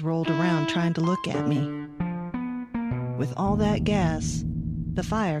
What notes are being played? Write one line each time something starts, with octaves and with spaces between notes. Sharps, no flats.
E4
C6
D3
F3
B3
A#3
B2
E1 A1 D#2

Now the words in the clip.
rolled around trying to look at me. With all that gas, the fire